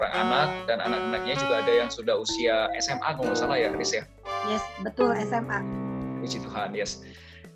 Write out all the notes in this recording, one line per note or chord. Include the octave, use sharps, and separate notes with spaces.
F#3
F#3
C#4
E4
C5
F5
F#5
F#2 A#2 F3 B3 D#4 B4
D2 G4
G4 D5 F5 C6
C2 G#4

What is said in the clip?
orang anak dan anak-anaknya juga ada yang sudah usia SMA kalau nggak salah ya Riz ya? Yes, betul SMA. Puji Tuhan, yes.